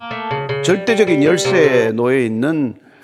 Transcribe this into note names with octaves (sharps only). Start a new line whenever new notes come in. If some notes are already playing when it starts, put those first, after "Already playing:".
Already playing: A#3
A3
C#3
C#3
G3
G3
G3
G3
C3 A#3
F3